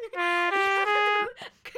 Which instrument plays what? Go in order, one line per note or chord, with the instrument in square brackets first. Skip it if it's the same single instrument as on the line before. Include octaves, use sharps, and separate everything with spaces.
[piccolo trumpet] F4
G4
G#4